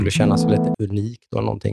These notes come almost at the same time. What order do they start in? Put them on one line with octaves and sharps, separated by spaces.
E3 B3 A3